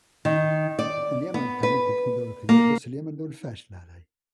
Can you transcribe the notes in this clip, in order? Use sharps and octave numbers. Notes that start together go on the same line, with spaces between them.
D#3
D5
B3
B4
A#3